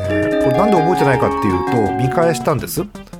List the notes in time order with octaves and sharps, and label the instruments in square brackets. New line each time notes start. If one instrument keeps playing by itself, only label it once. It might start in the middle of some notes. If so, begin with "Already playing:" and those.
Already playing: [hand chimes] D#5
D#4 G#4
C#4 D#5
G#5
G#4 F#5
F#5
C#4 G#5
G#5
G#4 A#5
C#4 C#6
A#5
F#4
G#5
C#4 F#5
F#4
A#3